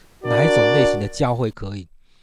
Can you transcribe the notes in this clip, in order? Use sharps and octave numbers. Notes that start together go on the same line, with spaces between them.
D4 F#4 A#4 D5